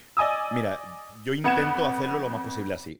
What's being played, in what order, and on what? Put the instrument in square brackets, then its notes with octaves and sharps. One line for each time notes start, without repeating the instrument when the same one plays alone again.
[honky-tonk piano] D5 D#5 G#5 D#6 E6
F2 B3 F#5 G#6 E7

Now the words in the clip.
Mira, yo intento hacerlo lo más posible así.